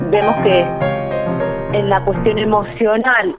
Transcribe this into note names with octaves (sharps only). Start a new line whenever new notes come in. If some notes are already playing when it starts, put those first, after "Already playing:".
Already playing: C#2
G#5
D#5 G5
C3 F3
D#5 G5
C#2 C#5 F5
C5 D#5
C3 F3
A#4 C#5
C2
A#2 F3